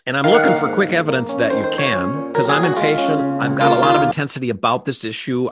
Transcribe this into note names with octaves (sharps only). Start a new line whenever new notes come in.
D#3 F5
F#5
A#3 F5
G#2
A#1
A#3
C#4
D#3 C5
C5
F2
C#5
C#4
A#2
F#3 A#4
G#4
A#2
F#4
G#3 F4
C#4
C#3
C#2
A#3 F4
D#2 F4